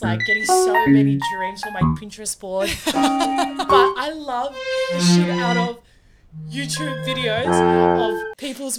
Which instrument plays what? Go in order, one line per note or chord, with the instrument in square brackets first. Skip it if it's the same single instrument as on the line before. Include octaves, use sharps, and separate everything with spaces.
[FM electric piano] A2
B6
F#4
A#5
C#3
A#5
G#5
D#2
[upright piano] C#4 D#4 [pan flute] G5
[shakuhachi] G4 [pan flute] C6 [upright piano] C#6
[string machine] C5
F3
B5
[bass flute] D#3
[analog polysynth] C5 G#6
[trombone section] F2 [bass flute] F4 [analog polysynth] A4 G#5 G6